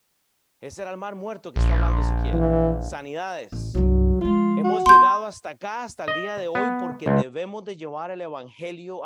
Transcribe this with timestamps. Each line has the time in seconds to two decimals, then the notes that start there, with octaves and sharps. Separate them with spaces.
1.56 A#1
2.33 E3
3.52 A1
3.75 C2 G2 F#3
4.21 F3 G#3 F4
4.64 F#4
4.86 B3 C6 G6
6.08 D#5
6.55 B3
7.06 C#2